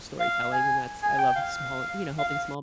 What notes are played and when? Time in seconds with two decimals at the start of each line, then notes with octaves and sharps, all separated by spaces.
0.20 F5
0.53 G#5
1.03 G#5
1.18 G5
1.36 F5
2.18 F5